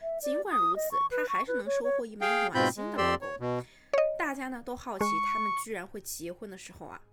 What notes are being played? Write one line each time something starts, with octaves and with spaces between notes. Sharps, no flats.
E5
D5
D#6
D#5
C#6
B4
C#6
B4
C#5
C#5
G#4 F5 G5
G#2 B2 C4 F4 B5 G6
G#3
F2 G4 D5 C6 E6
C#5
B2
C#5 D#5
G#3 C#6